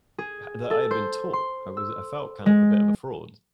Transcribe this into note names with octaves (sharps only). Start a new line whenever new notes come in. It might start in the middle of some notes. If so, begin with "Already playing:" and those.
G#4
A4
C5
C6
E6
G#3